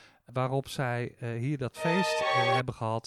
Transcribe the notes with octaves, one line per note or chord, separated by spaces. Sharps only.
A#4 D#5 A5
G4 C#5 C#6